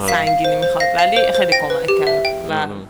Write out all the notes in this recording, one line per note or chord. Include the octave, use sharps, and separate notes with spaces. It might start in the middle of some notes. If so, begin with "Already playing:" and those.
F5 B6
F5
C5
C5
F5 A#6
F5
C5
C5
G5 A#6
B4
G4
E5
G5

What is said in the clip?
سنگینی می‌خواد. ولی خیلی کمک کرد و